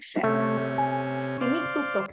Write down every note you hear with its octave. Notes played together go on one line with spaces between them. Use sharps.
C3 A3 C#4
G#5
C5 D5 F5